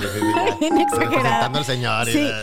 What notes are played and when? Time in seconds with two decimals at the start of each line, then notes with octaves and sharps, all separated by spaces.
0.04 C5
0.22 E4
0.34 A#5
0.71 D4
0.92 A#4
1.15 C6
1.32 G#5